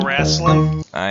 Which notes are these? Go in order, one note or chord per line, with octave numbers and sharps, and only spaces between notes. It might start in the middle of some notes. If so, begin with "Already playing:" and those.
Already playing: F#3
D#2
D#3 C#6